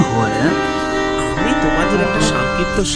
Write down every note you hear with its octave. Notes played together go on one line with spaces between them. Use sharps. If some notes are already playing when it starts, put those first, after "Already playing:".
Already playing: C4 G4
C4 D#4 G4
G4
C4 D4 D#4
G3 C5
F3
G3
D#3
A3
G3